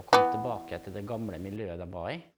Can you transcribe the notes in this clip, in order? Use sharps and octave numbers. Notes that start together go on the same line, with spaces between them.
E3 B3